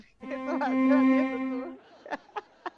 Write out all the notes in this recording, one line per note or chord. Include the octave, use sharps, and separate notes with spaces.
C4
C4